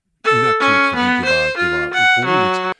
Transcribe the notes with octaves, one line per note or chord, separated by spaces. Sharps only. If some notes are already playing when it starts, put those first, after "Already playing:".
A4
C#4
B3
C5
F4
F#5
F#3